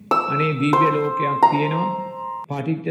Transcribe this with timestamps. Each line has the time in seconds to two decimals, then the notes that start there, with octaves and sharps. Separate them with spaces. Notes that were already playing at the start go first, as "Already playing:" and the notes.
0.11 E6
0.73 C5
1.43 A#5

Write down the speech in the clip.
අනේ දීව්‍ය ලෝකයක් තියෙනවා පටිච්ච